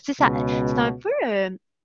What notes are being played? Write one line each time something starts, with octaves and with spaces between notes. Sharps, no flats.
C#2 B2